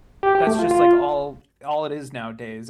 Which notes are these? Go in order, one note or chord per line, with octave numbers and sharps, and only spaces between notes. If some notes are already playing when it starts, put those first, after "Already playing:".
G4
G4
A3
F4
F4